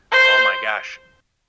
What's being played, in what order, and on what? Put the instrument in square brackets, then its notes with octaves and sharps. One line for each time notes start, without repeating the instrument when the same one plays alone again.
[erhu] C5